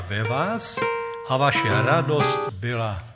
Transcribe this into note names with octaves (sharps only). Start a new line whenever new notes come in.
A#4
A#4 C5
E4
C3
D4 G4 G#4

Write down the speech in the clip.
ve vás a vaše radost byla